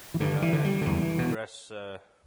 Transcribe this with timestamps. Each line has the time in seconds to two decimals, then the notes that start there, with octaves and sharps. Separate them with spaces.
0.14 E3
0.20 G2 D3
0.42 E3
0.53 D3
0.64 G3
0.82 D3
0.86 E2 E3
1.18 B2